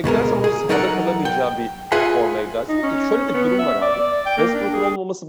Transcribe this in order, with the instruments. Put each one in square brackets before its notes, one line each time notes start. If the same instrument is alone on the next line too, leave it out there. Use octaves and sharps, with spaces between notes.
[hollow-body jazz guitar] D2 B2 G#3 A#4
G#4
F#3 D#4 A4 A#4 F5 F#5
G5
F4 G#4 E5 F#5 G#5
[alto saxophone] D#4
C#4
B3
E5
D5
D5
G5
A#3
D4
G#4